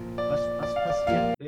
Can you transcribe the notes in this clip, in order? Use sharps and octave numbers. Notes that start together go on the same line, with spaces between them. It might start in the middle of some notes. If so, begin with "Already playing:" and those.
Already playing: A#2 F3
D5
D5
F5
D5
A#2 F3 A#3 G4 D5 F5